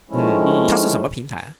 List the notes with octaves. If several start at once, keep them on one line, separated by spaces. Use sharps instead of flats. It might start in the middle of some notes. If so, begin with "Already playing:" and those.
D#3 F3 G#3 A3 C#4 E4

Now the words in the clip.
嗯嗯，它是什么平台？